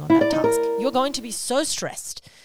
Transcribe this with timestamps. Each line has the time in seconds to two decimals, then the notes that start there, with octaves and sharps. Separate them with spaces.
0.10 E4
0.21 D5
0.32 D#4
0.44 A#4